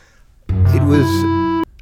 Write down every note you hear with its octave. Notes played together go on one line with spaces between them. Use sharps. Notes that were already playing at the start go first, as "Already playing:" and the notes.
F#2
C3
E4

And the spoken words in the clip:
It was